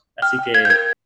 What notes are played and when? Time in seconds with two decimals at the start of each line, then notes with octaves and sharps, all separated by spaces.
0.22 G5 F6
0.39 G5
0.54 F5 G#6
0.65 G6
0.70 A#4 G#6